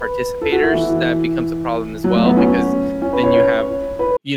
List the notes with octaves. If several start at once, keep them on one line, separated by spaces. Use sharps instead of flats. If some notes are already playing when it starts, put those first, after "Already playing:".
Already playing: B4
A4
F#4
E4
E3
F#3
A3
B3
C#4
C#4
B4
C#5
C#5
B4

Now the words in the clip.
participators. That becomes a problem as well because then you have you